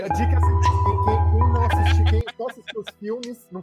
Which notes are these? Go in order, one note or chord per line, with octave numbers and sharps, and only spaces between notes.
E2
G2
G2
G2
E2
G2
E2